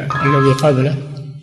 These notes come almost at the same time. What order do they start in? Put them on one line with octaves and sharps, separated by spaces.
D#6 G#6 E6 C6